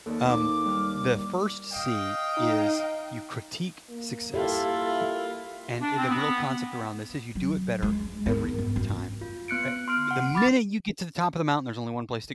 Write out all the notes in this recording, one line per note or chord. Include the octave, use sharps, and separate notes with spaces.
D#2 A4 D5
D#4 D6
G3 F6
D#5 F5 G5
D#4
A#3
E4 F4 G4 A4
D4
C4
B3
F#3
G#3
G#2 D#3 B3 A#4
F#2
F#2
F4
B3 F#6 C#7 D7
C6 F6 D7
F#5
B5 D6 A6